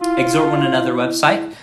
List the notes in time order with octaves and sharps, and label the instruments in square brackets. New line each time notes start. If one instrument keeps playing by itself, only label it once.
[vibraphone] E4 [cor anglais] F4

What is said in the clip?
Exhort One Another website,